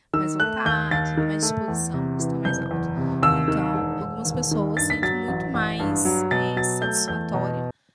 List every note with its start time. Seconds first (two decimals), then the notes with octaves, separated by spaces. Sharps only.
0.13 D#3 E6
0.40 A3 F#6
0.65 D#2 G6
0.91 D#2 A6
1.17 D#3
1.42 A3
1.68 E2
1.94 C3
2.19 E3
2.45 F#1 G6
2.71 E2
2.97 C3
3.23 D#2 E6
3.48 D#3
3.74 E1
4.00 E1
4.25 D#2
4.51 D#3
4.77 G2 A6
4.90 B6
5.02 F#3 A6
5.28 A1
5.54 A1
5.79 G2
6.05 F#3
6.31 B2 A6
6.56 F#3 A6
6.82 A3 G6
7.08 E2 G6
7.34 B2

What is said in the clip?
mais vontade, mais disposição, está mais alto. Então, algumas pessoas sentem muito mais é, satisfatória